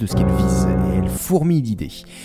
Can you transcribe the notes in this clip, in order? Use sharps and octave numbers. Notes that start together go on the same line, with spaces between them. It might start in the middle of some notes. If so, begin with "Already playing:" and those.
C2 F#2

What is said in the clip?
de ce qu'elle vise, et elle fourmille d'idées.